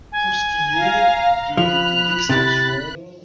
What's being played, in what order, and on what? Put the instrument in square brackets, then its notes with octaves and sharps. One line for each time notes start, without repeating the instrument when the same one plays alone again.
[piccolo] G#5
[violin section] F5 A#5
[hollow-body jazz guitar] F3 [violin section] B5 F#6 [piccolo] F7
[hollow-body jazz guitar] C3 E4 [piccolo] A6